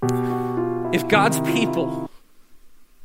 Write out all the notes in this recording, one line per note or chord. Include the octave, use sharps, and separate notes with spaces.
B2 G4
F#4
F4
E4
C3 D#3 D#4
E4
F4
E4